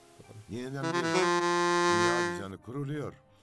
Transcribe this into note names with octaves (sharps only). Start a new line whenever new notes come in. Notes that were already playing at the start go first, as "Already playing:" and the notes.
E3
F3
E3
F#3
F3
F3